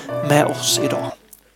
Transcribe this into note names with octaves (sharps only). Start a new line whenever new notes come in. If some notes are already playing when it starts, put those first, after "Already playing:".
Already playing: C#4
B2 D5
E5
B2 F#5
A#2
D5
E5
C#4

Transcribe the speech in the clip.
med oss idag.